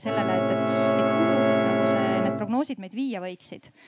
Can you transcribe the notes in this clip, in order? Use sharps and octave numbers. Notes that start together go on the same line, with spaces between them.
A2 C3 C#4 C#5 E5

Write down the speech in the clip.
sellele, et, et, et kuhu siis nagu see, need prognoosid meid viia võiksid.